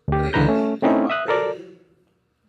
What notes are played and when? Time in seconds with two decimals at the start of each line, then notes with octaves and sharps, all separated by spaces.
0.08 D2 G4
0.33 C#2 D3 E3 B4 A#5 G6
0.48 A3 C#4
0.82 A3 C4 C#4 D#4 E4
1.10 E5 D#6 F#6
1.28 A4 A#4 D5